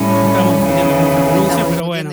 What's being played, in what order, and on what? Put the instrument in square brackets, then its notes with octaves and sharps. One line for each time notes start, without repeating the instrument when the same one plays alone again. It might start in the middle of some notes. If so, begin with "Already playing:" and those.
Already playing: [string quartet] A2 G3 C#4
E2 C#3 E3